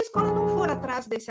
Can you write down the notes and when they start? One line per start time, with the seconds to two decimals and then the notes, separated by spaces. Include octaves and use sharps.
0.15 B1 F2 G#4